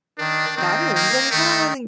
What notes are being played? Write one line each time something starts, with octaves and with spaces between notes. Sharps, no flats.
D#3 D4
D#3 C4
A#3
D#3 A3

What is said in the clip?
나를 온전히 사랑하는